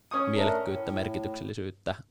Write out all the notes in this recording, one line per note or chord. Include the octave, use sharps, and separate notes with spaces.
C#4 C#6 D#6
A3 D4 A#4
A2